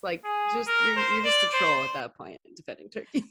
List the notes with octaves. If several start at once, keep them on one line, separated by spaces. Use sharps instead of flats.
G#4
A#4
C5
D5
C5